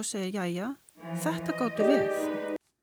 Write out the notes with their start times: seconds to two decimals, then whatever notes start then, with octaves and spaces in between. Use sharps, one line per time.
1.00 E3 F3 F4
1.42 D#5
1.79 G4 G#4 D5 D#5
2.15 G#3 D#4 B4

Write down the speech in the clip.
og segir já já þetta gáttu við